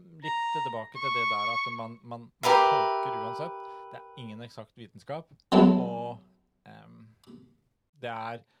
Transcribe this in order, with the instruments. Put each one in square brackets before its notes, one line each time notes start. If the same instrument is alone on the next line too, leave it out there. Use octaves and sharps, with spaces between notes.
[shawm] A#5
C#6
[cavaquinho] G4 A#4 B4 E5
[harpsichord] F#3 G#3 A3 B3 E4